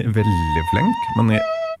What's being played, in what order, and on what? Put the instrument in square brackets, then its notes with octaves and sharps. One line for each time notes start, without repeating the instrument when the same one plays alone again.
[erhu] A#5
E5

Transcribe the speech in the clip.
veldig flink. Men jeg